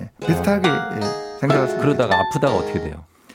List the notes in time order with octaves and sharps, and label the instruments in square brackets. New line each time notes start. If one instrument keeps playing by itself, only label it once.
[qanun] G#3 C5 F#5
[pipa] A#3 F#5 [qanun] F5
[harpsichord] D#4 G#4
[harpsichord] G#2 [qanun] F4 F#4 A4 [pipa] E5
[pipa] A5
[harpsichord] G#2 D#3 [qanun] A#4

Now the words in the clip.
예, 비슷하게 어. 예, 생각할 수 그러, 그러다가 아프다가 어떻게 돼요?